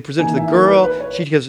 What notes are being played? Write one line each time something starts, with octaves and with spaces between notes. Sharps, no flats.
E3 A#3 D#4 G#5
E5
A#4
B4
B4
C#5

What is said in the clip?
present to the girl, she gives